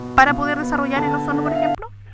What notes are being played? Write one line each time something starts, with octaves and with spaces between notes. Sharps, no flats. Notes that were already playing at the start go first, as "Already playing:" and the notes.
Already playing: B2 B3
B2 F5
B3
D3 A5
D3
E5
F5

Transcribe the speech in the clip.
para poder desarrollar en Osorno, por ejemplo?